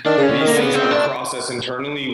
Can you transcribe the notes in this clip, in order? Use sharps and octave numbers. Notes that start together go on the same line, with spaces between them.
D#3 D4
C#3
C#4
D3
D#3
D3 A#3
B3
C#3
C4
D4